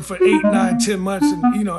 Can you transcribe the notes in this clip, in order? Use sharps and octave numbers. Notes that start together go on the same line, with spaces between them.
F#4
D#4
G#3
A#3
A#3
D4
B3